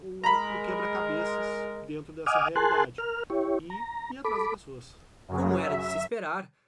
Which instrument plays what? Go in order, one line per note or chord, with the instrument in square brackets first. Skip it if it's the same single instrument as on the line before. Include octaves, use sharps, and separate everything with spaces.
[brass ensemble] G#3 A#4 [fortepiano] A#5 B5
[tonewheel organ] D#5 F#5 G#5 D6 D#6 F6
G#4 A#4 G#5 A5 C6 F#6
A#4 F6
E4 G4 C#5
A#5
A4 B5 D6
[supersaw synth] F#2 C#3 F#3
E5